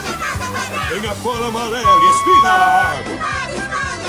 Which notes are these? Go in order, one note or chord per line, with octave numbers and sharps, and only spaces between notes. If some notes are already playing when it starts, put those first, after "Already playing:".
C#6
F#5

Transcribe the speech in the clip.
Tem a cor amarela e espirra água.